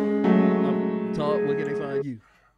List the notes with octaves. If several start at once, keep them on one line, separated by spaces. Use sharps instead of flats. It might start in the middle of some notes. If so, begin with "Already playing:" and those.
Already playing: G#3 C#4
F#3 A3
G#4